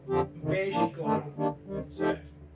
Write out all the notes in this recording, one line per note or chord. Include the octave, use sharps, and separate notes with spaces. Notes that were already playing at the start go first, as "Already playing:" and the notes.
F2 D3 F3 C4 G4
F2 C3 D#3
A2 F3 A#3 D4
G2 D#3 A3 D4
D#3 G3 A#3 D4
C3 D#3 G3
F3 A3 D#4 G4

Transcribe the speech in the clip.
bege claro, certo?